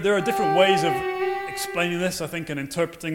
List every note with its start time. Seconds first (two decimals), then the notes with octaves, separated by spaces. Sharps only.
0.17 G4
0.86 F#4
1.21 G4